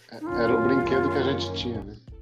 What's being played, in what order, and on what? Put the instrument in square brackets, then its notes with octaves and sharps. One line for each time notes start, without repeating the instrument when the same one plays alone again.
[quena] D#4
[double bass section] F#2 D#3 A#3 C#4 [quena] F4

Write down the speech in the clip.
É, é, era o brinquedo que a gente tinha, né?